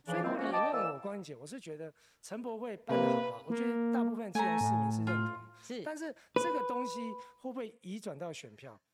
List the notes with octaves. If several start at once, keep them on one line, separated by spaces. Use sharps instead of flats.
C#3 E3 F3 D4
F#2 D#3 F3 G3 A#3 C4
F3 A#3 C#4 F#4
D#5 G5 A5 D6
E3 A#3 C5 D5 E6
C3 A#3 B4
A#3
A3 G#5 A#5
A2
F4
B4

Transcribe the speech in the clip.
所以如果你问我光英姐，我是觉得陈博会办的好不好？我觉得大部分基隆市民是认同，是。但是这个东西会不会移转到选票？